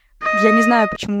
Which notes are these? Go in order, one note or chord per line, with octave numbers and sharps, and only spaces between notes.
D#5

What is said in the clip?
Я не знаю, почему